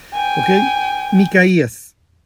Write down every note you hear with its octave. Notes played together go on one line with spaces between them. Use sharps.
G5 G#5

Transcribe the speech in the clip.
¿Ok? Micaías.